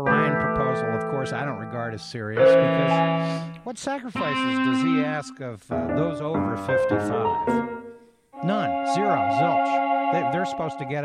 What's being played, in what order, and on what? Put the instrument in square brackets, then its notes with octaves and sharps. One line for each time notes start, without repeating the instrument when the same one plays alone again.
[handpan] E3 A3 B4 [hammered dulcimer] G4 A4
[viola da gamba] E3 C#4 [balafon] A#4 C5
[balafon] G#5
[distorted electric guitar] C4 C6
[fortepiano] E2
D4
G2
C5
G#2
A4
A#5
A#3
[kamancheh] C#4 F5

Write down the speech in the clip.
Ryan proposal, of course, I don't regard as serious because what sacrifices does he ask of uh, those over 55? None, zero, zilch. They, they're supposed to get